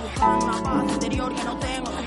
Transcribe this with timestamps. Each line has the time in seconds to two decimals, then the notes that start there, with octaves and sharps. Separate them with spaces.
0.22 A2 F#3 A3 A5 B5
0.70 A1 G2 D#3 G#3 C4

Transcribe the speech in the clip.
Buscando una paz interior que no tengo. Estoy